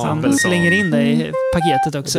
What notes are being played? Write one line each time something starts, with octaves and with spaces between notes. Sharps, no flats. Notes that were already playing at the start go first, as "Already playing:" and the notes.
C#4
A#6
A#3
C5
G5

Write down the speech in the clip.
exempel. Han slänger in det i paketet också.